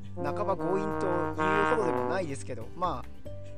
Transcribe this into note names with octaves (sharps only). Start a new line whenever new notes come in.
F3
D#3
D#3
B2